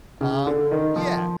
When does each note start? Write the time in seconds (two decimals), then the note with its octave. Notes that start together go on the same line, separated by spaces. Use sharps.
0.21 C#3
0.47 D3
0.71 D#3
0.96 F3